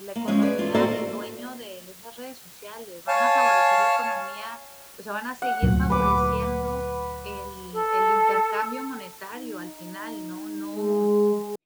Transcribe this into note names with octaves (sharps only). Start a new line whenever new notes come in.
A#3
F3 G#3 C4 C#4
G#4 B4 D5
E2 F4
A#3 F#4 A4 C5 D5 D#5
C#5 F5 G#5 A5
F#5
D2 A#2 F#3
B4 D6
A4
D#4
G#3